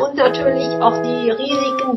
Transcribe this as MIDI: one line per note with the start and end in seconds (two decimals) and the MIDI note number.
0.24 1.22 52
0.24 1.45 68
1.50 1.79 60
1.50 1.85 86